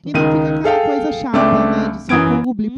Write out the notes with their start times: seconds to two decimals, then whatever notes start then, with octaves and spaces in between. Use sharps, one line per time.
0.14 C#2 D#3 D#4 D#7
0.64 G#4 A4 F5 G5
1.33 C#2 A3 C4 D4 E5 D6
2.09 F#2 E3 D#6 G#6 D7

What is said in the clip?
E não fica aquela coisa chata, né? De só publi, Uhum.